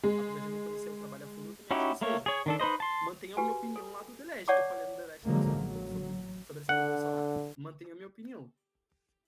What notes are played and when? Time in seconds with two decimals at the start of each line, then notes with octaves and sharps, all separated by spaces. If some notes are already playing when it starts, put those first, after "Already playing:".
0.03 G#3
1.71 C#4 D#4 E4 F#4 G4
2.01 A3 A#3 A#4 C#5
2.26 G#4 C#5
2.46 D#3 D4 A4
2.60 D#4 B4 C5 D#5
2.80 A5 C6
3.37 F#4 G4 B4 G#5
3.76 A4
4.48 C#5 D5 F#5 A5 C#6 D6
5.24 B2 D3 F3 F#3 G#3 A#3
5.53 A1 F#3
6.69 D3 F#5